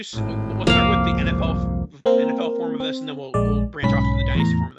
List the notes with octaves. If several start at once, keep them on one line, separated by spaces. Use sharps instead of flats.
G#1 A2
C2 F2 F3 A#3 F5
G#1
A#3 C4 A#4
C4
A#1 G#3 D5
B1 G#2 C#4 B5 B6
E2 A2 A#5